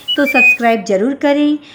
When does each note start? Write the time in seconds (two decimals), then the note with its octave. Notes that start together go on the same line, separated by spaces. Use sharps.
0.08 F#7
0.17 G6
0.26 D7
0.35 D#7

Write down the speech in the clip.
तो सब्सक्राइब ज़रूर करें।